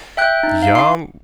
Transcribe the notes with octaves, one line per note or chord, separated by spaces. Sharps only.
E5 G5 F#6 G6
D#4
F5
C6 C7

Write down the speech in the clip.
Я